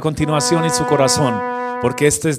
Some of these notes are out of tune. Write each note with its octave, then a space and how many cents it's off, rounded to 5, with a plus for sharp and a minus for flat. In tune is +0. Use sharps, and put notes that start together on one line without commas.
B3 +0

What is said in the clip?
continuación y su corazón, porque esto es